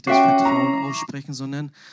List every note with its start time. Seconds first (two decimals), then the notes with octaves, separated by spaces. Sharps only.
0.07 C#4 F4 F#4 E5 G5 C#6 D6 C7
0.45 E4 A#5